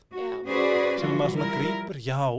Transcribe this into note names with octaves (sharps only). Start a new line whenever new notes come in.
F#4
C#4 F#4 G#4 B4 C5 D5
E3 F3 G3 F4 F#4
F3 G3 E4 A#4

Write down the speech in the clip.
já, sem að maður svona grípur, já,